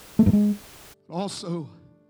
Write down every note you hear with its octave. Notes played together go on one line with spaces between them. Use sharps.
A3
G2
G#3